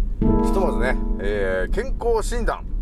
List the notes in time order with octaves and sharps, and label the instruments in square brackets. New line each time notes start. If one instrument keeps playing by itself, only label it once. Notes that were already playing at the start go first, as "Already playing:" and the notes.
[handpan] G#3 A#3 E4 A4